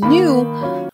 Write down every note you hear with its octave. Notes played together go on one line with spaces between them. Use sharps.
D#3 A#3 D#4 B5
F#3 C#4 F4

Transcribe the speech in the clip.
new